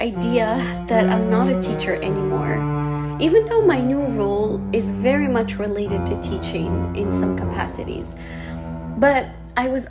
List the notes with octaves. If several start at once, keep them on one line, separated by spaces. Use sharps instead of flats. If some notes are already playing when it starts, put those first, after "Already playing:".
F3
F3
F#3
F#3
D#3
D3
C#3
C#3
G2
F2
E2
F2
F#2
F2
E2